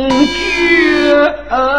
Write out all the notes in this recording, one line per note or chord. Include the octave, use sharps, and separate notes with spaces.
F4 B5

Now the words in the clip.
绝，